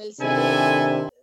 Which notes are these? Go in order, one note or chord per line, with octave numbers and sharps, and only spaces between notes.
C3 D#3 D4 E4 A4 G#5